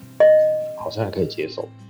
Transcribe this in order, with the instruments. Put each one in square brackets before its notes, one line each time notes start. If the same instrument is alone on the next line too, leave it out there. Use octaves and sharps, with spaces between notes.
[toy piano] D#5